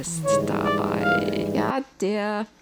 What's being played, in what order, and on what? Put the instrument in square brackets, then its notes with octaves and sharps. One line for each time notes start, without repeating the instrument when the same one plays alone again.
[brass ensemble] G#2 E3 G3 C#5
D5
F5